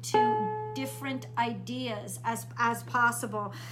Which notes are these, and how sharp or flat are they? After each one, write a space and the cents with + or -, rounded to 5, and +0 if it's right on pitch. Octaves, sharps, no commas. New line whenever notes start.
A4 -45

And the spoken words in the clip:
to different ideas as as possible.